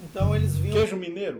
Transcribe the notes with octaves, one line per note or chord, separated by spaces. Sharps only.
F#1 F2 C#3 F#3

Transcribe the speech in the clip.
Então eles vinham. Queijo mineiro?